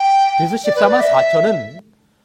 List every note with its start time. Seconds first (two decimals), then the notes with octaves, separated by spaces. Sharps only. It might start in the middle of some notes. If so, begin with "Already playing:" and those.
Already playing: G5
0.64 D5
0.76 B4
0.88 D5
1.00 E5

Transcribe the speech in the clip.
그래서 14만 4천은